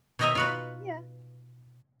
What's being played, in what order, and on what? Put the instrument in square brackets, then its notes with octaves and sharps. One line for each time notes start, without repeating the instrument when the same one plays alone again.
[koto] B2 D#3 D#4 D#5 E5 A#5
F4 F#4 B4